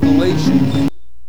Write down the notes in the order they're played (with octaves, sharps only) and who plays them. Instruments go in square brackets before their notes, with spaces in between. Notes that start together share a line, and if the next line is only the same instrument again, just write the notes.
[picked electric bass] D2 G2 C#4
F1
B1 D#3
C3 F#3 C4 C#4
G#2 C#3
D1 D#2 C#4